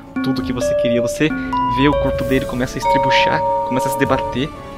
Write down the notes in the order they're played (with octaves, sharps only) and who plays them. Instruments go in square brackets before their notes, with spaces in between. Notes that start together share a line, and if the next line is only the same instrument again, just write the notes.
[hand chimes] C4
D5
C4
B5
C#5
[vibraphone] C#5 A#5